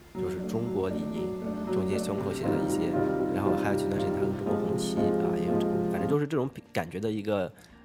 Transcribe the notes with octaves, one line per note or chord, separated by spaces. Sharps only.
F#3
A3 D4
F#3
A3 D4
F#3
A3 D4
F#3
A3 D4
C3
D#3 G3 C4 F4
C3
D#3 G3 C4 F4
C3
D#3 G3 C4 F4
C3
D#3 G3 C4 F4
C3
F3 G#3 C4 F4
C3
F3 G#3 C4 F4
C3
F3 G#3 C4 F4
C3
C4 F4